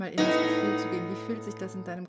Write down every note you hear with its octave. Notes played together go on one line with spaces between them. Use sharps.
A2 B3 D#4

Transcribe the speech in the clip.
mal in das Gefühl zu gehen, wie fühlt sich das in deinem